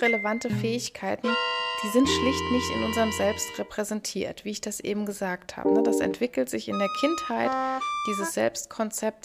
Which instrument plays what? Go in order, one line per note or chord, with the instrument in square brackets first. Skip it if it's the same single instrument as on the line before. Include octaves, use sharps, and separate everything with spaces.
[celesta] C7
[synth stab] B2 G#3
[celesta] B4 F6 [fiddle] E5 A#5 [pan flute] C6
[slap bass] F2 [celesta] D#4 G4 [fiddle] A#4 B5
[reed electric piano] D4 G4 A#4
[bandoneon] D#6
C4
D6
E4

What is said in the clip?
relevante Fähigkeiten, die sind schlicht nicht in unserem Selbst repräsentiert, wie ich das eben gesagt habe. Ne? Das entwickelt sich in der Kindheit dieses Selbstkonzept,